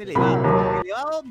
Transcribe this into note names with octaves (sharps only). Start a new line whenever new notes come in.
C2 A#2 F#3 B5
D#2 D#3 F#3 A#5
A5